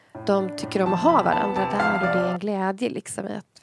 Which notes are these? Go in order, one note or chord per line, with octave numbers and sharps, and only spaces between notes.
A2
D4
A2
F3 A5
C3 B5
B3 A5
C3 A5
F3 F5
C3 D5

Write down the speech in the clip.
de tycker om att ha varandra där och det är en glädje liksom, i att